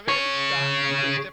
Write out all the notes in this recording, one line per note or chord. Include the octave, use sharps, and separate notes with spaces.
G#4 C#5